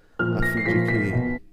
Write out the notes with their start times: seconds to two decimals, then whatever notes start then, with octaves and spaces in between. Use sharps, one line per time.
0.19 A#2 F3 F6
0.42 A#6
0.57 C7
0.66 A#2 F3 B6
0.88 B6
1.13 B2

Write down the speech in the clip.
a fim de que